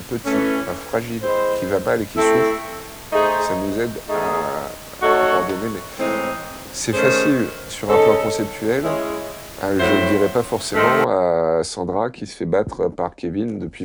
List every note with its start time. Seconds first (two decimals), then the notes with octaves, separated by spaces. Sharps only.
0.26 E3 A3 C#4
1.22 G#3 C4 E4 C5
2.16 A3 C4 E4 A4
3.12 A3 D#4 G#4 C5
4.07 A3 D#4 G#4
5.02 A3 D#4 F#4 A4 C#5
5.97 A2 E3 G#3 C4 D#4
6.93 D#3 A3 C#4 G#4 C5
7.88 C#3 G#3 D#4 A4
8.83 G#3 C#4 E4 G#4 C#5
9.79 A2 F#3 C4 E4 C5
10.74 D#3 A3 D#4 A4 C5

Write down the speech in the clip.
petit, un fragile, qui va mal et qui souffre, ça nous aide à, à pardonner. Mais c'est facile sur un plan conceptuel. Euh, je le dirais pas forcément à Sandra qui se fait battre par Kevin depuis